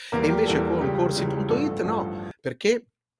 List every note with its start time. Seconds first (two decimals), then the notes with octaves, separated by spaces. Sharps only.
0.12 E2 E3 G3 A#3 A#4
0.30 G4
0.46 E2 E3 G3 A4
0.81 C#2 C#3 E3 G3 G4
1.15 C#2 C#3 E3 G3
1.49 A1 G2 F3 A4
1.83 A1 G2 F3